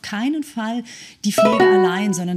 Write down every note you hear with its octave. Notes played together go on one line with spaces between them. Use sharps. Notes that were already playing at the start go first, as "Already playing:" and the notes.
E5
B4
C#5
F#4